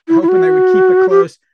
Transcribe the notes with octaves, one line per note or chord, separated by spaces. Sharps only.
E4
E4
F#4
G4